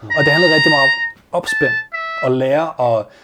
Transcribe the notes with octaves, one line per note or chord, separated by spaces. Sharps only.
A#5
A5
E5